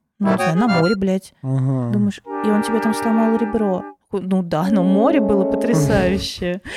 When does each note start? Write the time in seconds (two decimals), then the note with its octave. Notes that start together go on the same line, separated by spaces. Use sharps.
0.25 G#2 B2 D#3 G3 A3 E4
0.39 F#4 C#5 G5 D#6
0.55 G#4
0.68 G#2 C3 G3 F5 F6
0.83 F6
2.27 D4 G4 A#4 G#5
4.63 G#3 A3 C#4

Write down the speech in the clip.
ну не знаю, на море, блядь. Мгм. Думаешь, и он тебе там сломал ребро. Ну да, но море было потрясающее.